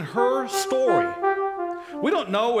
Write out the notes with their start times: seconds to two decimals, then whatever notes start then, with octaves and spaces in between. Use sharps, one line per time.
0.17 G4
0.52 G4
0.87 F4
1.22 G4
1.58 F4
1.93 D4